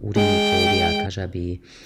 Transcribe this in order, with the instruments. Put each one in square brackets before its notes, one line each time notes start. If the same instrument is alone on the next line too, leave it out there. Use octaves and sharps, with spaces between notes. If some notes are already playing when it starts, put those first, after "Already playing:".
[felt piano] G#3 [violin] G5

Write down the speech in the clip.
Udemy, Podia, Kajabi,